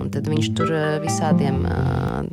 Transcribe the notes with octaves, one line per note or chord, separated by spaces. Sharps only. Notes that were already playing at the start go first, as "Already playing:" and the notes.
Already playing: G2
A2
A2
G3 E5
G3 D5
A2 G4
F3
F2
C3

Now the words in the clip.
Un tad viņš tur visādiem